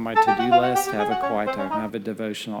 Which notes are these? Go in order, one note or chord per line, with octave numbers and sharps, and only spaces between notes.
A4 A5
G4 G5
F#4 F#5
F4 F5
F#4 F#5
G4 G5
G4 G5
G#4 G#5
F#4 F#5
C#4 C#5
C4 C5
C#4 C#5
D#4 D#5